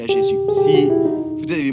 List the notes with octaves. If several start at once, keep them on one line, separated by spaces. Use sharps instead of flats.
G4
G#4
G4
F#4
E4
D#4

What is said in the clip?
à Jésus, si vous avez